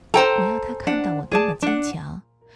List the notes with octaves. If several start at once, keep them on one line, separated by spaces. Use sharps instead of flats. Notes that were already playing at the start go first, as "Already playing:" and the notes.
A4 C5 G5 A#5
D4 F#5
G#4 D5 A5
D4 F#5